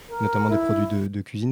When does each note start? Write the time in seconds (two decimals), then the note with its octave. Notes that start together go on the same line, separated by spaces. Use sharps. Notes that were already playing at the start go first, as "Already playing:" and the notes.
0.11 A#4
0.50 E4